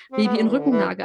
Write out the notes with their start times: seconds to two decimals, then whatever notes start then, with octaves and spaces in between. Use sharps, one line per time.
0.12 C4
0.24 B3
0.36 G3
0.47 E3
0.59 D3
0.71 E3